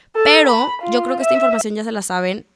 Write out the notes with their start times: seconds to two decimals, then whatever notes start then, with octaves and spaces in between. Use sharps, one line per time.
0.16 A4
0.47 B5
0.82 F4
1.20 E5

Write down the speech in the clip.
pero yo creo que esta información ya se la saben.